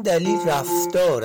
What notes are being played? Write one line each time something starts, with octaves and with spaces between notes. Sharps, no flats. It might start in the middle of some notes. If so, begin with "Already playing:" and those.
F3
F3